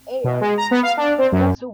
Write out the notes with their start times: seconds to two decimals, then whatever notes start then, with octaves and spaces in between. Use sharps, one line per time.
0.24 B2
0.41 G#3
0.58 A#5
0.71 B3
0.83 F5
0.97 D4
1.18 C4
1.32 F#2